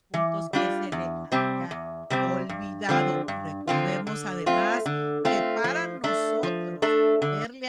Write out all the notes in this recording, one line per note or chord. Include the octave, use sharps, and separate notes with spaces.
E3
G3 D4 F4
E2
C3 G3 C4
E2
C3 G3 C4
G2
D3 F3 C4 F4
G2
D3 F3 C4 F4
D3
A3 C4 F4
D3
A3 C4 F4
F3
A3 D4 A4
F3
A3 D4 A4
D3